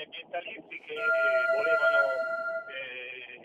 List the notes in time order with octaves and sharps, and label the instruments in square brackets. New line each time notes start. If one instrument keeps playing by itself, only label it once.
[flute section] E5 F6